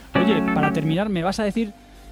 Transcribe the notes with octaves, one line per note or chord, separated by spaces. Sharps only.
F#3 A3 C#4 D5
A4
A4
G4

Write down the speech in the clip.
Oye, para terminar, me vas a decir